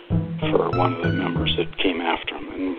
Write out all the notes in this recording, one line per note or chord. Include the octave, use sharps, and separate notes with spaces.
G#2 E3
G#2 D#3
A#2 E6
G#2 E3 F#6
E2 D#3